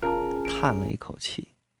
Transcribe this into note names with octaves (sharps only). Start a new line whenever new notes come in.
E1 C#3 F4 A#4 A5
A1 D7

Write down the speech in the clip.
叹了一口气。